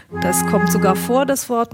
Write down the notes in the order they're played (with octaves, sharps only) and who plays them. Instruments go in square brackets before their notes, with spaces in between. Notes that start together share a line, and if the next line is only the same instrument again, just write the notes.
[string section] F2 [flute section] G#4